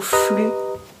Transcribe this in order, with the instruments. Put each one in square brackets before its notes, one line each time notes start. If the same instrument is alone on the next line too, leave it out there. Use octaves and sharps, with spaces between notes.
[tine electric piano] G4 B4 D#5 A#5 D#6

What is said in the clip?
flux,